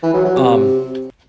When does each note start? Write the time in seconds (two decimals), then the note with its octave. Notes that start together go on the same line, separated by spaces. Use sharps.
0.03 E3
0.14 F#3
0.25 F#3
0.36 C3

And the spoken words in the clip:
um,